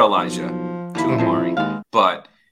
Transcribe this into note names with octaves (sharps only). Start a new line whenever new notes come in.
B1 F3
D#2 D3 A#3 E4 B5
F2 C4 G#4 A4
D#2 G#3 B3 F5